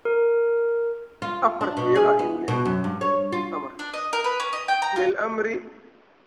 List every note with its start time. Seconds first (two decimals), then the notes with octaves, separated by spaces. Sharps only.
0.05 A#4
1.22 F4
1.61 D4
1.77 B2
1.95 G#4
2.19 B3
2.48 B2
2.65 F#2
2.84 G2
3.01 C#5
3.32 F4
3.79 D4
3.94 D#5
4.13 A#4
4.24 B4
4.40 C#4
4.53 D#5
4.68 G5
4.82 A#5
4.96 F4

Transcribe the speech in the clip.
Afar siiqa ayuu leeyahay amar. Lilamri